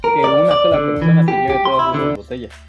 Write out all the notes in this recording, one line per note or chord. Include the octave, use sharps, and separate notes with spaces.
A#4
D5
D5
D3
E3
G4
G4
C6
E4
D3